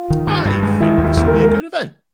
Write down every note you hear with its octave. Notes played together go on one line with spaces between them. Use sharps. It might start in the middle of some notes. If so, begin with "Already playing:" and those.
Already playing: F4
D#3
G2
G2
G#3
D#3 E4
D#2
E4
D#2
A#4
G#3
A#4